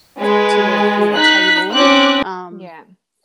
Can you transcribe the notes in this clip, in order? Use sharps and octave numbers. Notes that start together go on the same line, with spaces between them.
G#3 B4
D#4 F#6 B6
C4 C#4 D6 F#6